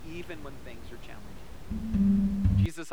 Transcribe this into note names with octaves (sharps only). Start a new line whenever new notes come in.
A3
G3
B3
G2